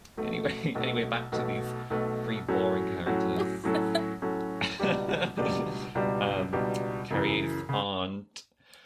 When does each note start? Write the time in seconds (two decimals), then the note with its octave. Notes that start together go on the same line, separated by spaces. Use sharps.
0.17 B1 B2 A3
0.75 B1 B2 A3
1.32 B1 B2 A3
1.90 B1 B2 A3
2.48 A2 F#3 C#4 F#4 A4
3.06 A2 F#3 C#4 F#4 A4
3.64 A2 F#3 C#4 F#4 A4
4.22 A2 F#3 C#4 F#4 A4
4.80 C#2 B2 G3 D4 G4
5.37 C#2 B2 G3 D4 G4
5.95 C#2 B2 G3 D4 G4
6.53 C#2 B2 G3 D4 G4
7.11 F#2 C#3 E3
7.69 C#3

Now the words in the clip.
Anyway, anyway, back to these three boring characters. um, Carrie's aunt,